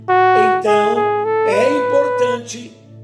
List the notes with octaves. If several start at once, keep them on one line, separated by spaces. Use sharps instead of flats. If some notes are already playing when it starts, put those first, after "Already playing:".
F#4
G#4
G#4
A4
B4